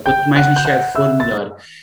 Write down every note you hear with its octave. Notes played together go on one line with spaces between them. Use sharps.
G5 G6
F#5 F#6
G6
F#5 F#6
E5 E6
A6